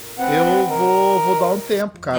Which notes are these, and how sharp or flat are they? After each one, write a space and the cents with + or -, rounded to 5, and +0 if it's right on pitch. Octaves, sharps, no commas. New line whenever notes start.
C4 +5 B4 +10 F#5 +0
A#4 +0 D#5 +0